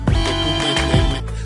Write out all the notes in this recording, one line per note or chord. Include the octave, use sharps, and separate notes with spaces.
C#3 E4 F4 G5